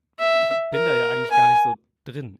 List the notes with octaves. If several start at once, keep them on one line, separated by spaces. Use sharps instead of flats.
E5
A#4
G#5